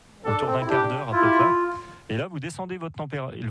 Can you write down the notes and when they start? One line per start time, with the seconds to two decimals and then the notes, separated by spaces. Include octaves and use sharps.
0.25 D4 A4
0.47 C4
0.61 E4
0.68 D4 G4
1.12 E4 F4
1.22 G4
1.30 F4